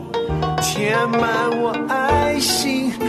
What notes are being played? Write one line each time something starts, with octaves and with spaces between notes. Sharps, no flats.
A#4
F#4
F#4
C#4
C5
A#3
C4
G#5
D4
E3
G5
F#4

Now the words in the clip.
填满我爱心